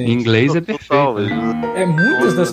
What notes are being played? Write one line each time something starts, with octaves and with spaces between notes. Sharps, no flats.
D#2 B6
A#4
G6
B2 D6